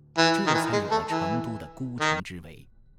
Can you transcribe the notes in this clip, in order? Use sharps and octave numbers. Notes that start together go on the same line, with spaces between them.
E3
D#3
E3
G#3
A3
E3
D#3